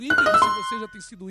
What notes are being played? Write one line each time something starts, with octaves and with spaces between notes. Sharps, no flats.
F#6
F6
D#5
E6
C6